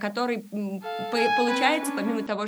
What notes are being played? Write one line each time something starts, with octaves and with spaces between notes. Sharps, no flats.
A4 F5
G#5
C4 B4
C#4 D4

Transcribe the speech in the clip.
который получается, помимо того,